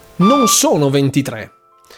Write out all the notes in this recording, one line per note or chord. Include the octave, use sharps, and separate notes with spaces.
D6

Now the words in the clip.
non sono 23,